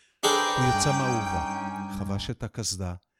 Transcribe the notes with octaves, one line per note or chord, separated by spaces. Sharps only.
D4 G#4 A4 B4 C5 G5 A#5
G2 C#4 D#4 G#5